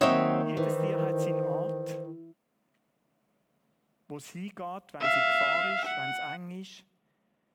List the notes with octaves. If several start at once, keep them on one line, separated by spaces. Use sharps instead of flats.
D#3 F#3 A#3 C4 D#4 C#5 E5
E3 C5
E5 F5
F#5